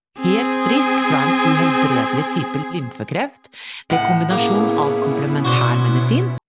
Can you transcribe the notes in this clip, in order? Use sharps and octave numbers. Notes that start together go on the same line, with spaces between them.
C4 G#4
A2 F#5
A#3 B3 C#4 E4 G#4
B2 F#4 C5 D5